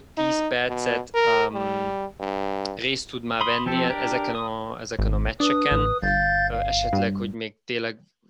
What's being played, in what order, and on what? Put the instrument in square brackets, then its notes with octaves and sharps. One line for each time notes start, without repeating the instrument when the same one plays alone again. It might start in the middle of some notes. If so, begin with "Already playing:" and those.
[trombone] D#4
B2
A#4
G3
G2
[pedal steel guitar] B5 C6 D#6
F3 C4 G4 A4
D4 G4 A#4
D#6
[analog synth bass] G#1
[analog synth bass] D4 [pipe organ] B4 D#6
[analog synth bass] A1
[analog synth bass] G1 [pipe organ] F5 G6 A6
[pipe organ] F5
[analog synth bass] G2